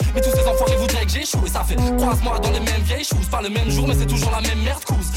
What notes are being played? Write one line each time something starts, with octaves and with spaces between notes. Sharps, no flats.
C5
B3
E2
C#3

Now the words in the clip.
Mais tous ces enfoirés voudraient que j'échoue et ça fait croise-moi dans les mêmes vieilles choses, pas le même jour, mais c'est toujours la même merde couse.